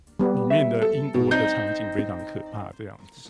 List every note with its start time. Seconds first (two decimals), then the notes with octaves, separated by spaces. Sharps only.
0.19 G3 B3
0.50 E5
0.82 A4
1.14 B2
1.31 C4 D#4 G6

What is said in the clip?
里面的英国的场景非常可怕，这样子。